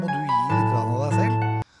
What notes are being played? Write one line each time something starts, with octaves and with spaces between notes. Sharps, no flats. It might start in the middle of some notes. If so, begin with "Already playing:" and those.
Already playing: F#3
G#5
B5
A2 F#3 A5
A2 F#3 A5
F#5